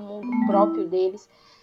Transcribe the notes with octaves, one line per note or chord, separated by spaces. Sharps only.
B3
A3
G3
E4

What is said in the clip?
mundo próprio deles